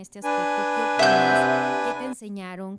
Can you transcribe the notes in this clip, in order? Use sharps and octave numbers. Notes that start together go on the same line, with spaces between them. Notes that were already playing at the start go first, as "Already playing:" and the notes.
D4 B4 G#5
C3 E4 F#4 G#4 E5 G6